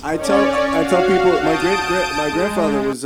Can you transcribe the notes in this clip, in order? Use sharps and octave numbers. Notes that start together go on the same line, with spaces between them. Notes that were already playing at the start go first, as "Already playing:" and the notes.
C#4 C#5 D5
F#4 F5
A5 D#6 G6 D7
G#3